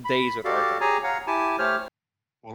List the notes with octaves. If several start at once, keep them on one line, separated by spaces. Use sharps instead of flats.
B5
F#4 G4 A4 D5 F5
G4 G#4 C#5 G#5 A#5
C#5 F5 F#5 A#5
E4 G4 G#5 A5
A3 G4 C5 C#5 F6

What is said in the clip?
days with Arthur, Well,